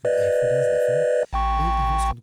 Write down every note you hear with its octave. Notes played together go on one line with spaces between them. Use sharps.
B4 D5 D#5
A1 G5 C#6